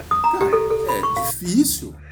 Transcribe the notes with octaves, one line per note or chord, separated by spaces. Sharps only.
D#6
A#5
G4
A4
A4
B5
C#6
F5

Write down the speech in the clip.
cara, é difícil.